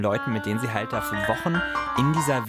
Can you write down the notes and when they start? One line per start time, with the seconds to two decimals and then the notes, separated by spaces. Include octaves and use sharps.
0.10 C#4
0.31 D4
0.51 C#4
0.72 C4
0.92 D4 D6 E6
1.13 D#4 A#6
1.24 G6 A6
1.34 E4
1.54 D4 F6 G6
1.75 C6 D6
1.85 C#4
1.96 B5 C#6
2.16 B3 A#5 C6
2.28 C#4